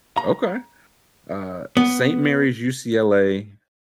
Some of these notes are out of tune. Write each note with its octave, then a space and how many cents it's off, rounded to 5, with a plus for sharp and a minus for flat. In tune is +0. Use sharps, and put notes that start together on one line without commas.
A#5 +25
B3 +5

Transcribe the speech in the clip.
Okay. Uh, St. Mary's, UCLA.